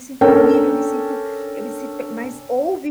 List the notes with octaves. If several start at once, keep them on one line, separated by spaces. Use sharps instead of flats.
C#4 D4 A4 A#4 G5